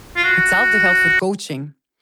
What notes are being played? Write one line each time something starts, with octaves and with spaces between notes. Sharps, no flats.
F4
F#4